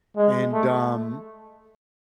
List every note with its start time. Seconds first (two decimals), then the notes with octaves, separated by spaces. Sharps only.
0.17 G#3
0.53 A3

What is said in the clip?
And um